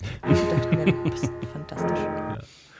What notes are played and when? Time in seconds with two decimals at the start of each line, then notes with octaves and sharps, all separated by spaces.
0.23 F2 F3 G#3
1.76 F1 F2 D#3 G#3 D#4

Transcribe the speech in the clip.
Und dachte mir, du bist fantastisch.